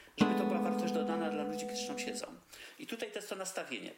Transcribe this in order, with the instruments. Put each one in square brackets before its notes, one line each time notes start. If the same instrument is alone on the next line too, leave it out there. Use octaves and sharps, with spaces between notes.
[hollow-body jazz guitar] G#3 A3 B3 D4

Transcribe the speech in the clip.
żeby to była wartość dodana dla ludzi, którzy tam siedzą. I tutaj to jest to nastawienie.